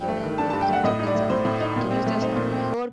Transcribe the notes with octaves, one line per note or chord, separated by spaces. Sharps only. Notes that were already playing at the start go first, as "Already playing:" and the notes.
Already playing: G2 G5
A3
D#3
D4 A5
G2 A5
G5
A3 F#5
A2 D#5
D#4
D5
A3
A2 C5
A2
D#4
A#2
C4
A3
D#4 C5
A#2
C4